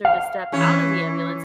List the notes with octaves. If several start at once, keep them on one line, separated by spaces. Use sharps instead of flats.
F5
E3 C#4 C#5